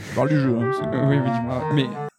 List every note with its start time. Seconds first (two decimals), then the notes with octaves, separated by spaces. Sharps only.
0.20 C5
0.42 A2
0.60 G4
0.77 A3
0.92 A3
1.09 A#2
1.25 A#3
1.43 F2
1.58 D#3
1.79 G#3
1.93 D3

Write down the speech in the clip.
Je parle du jeu. Hein, parce que- oui, oui, du mar- Mais